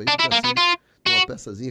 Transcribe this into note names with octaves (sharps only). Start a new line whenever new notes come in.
D4
E4
A#3
B3
F4
F#4